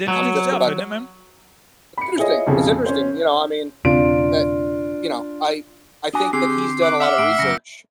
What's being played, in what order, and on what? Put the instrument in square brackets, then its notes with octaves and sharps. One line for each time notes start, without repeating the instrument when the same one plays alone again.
[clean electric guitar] F#3
[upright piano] B5 C#7
E4 F4 G#4 C#5 D#5
B1 F2 C#3 F3 G3
C#4 C5
[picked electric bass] E1 C#3 C4 [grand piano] D4 F4 D7
[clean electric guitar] D4 F#4 G#5 [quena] D#6
[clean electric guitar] D3 C4 [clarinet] G4 [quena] G#4 [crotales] C7
[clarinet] D6 [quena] F#6
[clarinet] E5 [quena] F#5 [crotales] D6 E6 F6
[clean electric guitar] A2 [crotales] D7
[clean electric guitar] F#2 C#3 [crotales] A#6 C#7